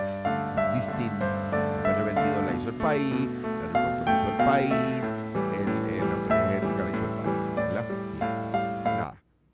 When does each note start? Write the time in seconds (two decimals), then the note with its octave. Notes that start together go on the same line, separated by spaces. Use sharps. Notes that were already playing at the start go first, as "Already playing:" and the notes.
Already playing: G2 D5
0.25 D3 A3 F5
0.57 G2 E5
0.88 D3 A3
1.21 G2 C5
1.52 D3 A3 D5
1.84 G2 E5
2.16 D3 A3 F5
2.48 B2
2.80 A3
3.11 B2
3.44 A3
3.75 B2 F5
4.07 A3 G5
4.39 B2 F5
4.70 A3 E5
5.03 A2
5.35 E3 G3
5.67 A2
5.99 E3 G3
6.30 A2 E5
6.62 E3 G3
6.94 A2
7.26 E3 G3
7.57 A2 D5
7.90 G3
8.21 A2 F5
8.54 G3 F5
8.85 A2 F5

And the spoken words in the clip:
Es distinto. La PR22 la hizo el país, el aeropuerto lo hizo el país, el, la autoridad energética la hizo el país, ¿verdad? Bien. Nada.